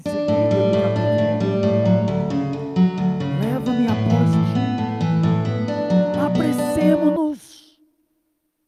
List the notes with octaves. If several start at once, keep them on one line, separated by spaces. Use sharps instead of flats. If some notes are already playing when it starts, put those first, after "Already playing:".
D4
A2
G3
A2
D4
A2
G3
A2
F#3
D2
C#3
D2
F#3
D2
C#3
D2
B3
A2
E3
A2
B3
A2
E3
A2
B3
D4
F#3
B2
B3
D4
F#3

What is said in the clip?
seguida, no capítulo 1, leva-me após ti, apressemo-nos.